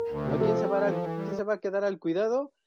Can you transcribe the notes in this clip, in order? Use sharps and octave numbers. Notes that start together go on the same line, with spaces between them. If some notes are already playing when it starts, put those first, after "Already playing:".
Already playing: A#4
D2
C3
F3 A4
C4
F3
E3
E3
G3